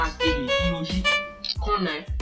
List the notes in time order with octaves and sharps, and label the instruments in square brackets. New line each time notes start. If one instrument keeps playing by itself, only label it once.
[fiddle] B4
C#5
D5